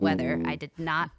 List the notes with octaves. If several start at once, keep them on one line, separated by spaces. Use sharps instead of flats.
G2
F#2
E2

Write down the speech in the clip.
weather. I did not